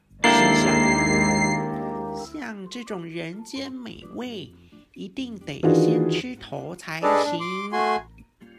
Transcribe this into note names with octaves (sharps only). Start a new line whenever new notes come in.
D#2 G#3 A#3 D4 E4 G4 A4 C7
D#3 E3 D4 F4 F#4 G#4
D4 G#4 A4 B4 D5 D#5
D4
C6 D6
A3 F#4 G#5 C6